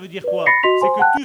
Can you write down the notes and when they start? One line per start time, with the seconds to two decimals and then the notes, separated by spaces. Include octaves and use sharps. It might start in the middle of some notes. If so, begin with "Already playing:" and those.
0.24 B4 D5
0.46 B5 A6 A#6 C7 C#7
0.63 F#4 D#5 C6 B6 F7
0.81 C5 G#5 C6
0.99 F#5 G5 A5 F#6